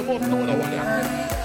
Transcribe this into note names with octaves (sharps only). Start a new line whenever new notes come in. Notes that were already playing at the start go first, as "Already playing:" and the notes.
Already playing: E2
B2 B3
C#3
D3
A3
B3
B3